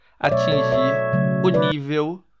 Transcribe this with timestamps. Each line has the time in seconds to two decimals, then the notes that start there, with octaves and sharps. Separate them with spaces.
0.24 D5
0.31 B2 F#3 A3 C#5 E5
0.52 A4 C#5
0.72 C#5 E5
1.13 C#3 F#3 A3
1.54 B4 D5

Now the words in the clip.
atingir o nível